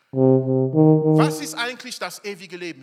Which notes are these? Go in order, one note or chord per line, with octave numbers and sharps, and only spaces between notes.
C3
C3
D#3
D#3